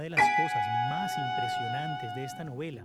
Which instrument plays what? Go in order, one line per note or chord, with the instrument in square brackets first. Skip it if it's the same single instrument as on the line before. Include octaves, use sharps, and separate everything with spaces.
[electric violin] F#5 [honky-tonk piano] G#5 B6 D7